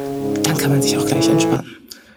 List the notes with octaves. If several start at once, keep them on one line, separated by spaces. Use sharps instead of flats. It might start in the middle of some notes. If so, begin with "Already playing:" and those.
Already playing: C#3
G#2
F#2 C#3
G#2
A2 E3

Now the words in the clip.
dann kann man sich auch gleich entspannen.